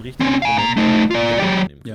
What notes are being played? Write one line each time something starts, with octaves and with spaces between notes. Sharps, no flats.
C4 C#4
F5 G#5
A#2 A#5
A3 D#4
F4 D5
F#3 G4